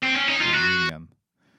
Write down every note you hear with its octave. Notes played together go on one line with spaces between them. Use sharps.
C4
C#4
D#4
F4
F#4